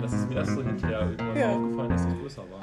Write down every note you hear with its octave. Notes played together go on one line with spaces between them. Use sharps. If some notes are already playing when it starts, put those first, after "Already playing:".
Already playing: B2
G#2
G2
G#2
A2
E2
F2
A#2
F2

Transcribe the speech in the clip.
Das ist mir erst so hinterher irgendwann Ja. aufgefallen, dass ich größer war.